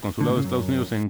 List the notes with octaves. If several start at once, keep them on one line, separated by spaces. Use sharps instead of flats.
D3
A2
C#3
F#2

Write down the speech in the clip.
consulado de Estados Unidos en